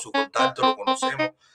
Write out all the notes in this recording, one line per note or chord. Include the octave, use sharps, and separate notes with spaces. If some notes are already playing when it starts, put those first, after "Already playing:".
C#4
C4
C4
C4
C4
D#4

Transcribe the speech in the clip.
su contacto, lo conocemos,